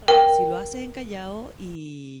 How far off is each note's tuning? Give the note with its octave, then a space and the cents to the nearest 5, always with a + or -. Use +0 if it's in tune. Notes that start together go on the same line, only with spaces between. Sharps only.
A#4 +15 G5 +0